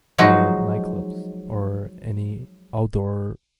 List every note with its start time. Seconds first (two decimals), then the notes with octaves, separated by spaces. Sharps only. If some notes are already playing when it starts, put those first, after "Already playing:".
0.18 F3 F#3 G#3 D#4 F#4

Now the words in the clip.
at nightclubs or any outdoor